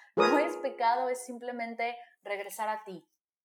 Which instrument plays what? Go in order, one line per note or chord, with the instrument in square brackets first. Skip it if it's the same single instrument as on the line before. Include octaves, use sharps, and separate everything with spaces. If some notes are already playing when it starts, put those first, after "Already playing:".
[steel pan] F4 G#4 A#4 B4 C#5 D#6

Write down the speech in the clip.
no es pecado, es simplemente regresar a ti.